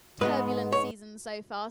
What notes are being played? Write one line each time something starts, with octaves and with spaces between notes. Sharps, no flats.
G#2 G#3 B3 B4
C#5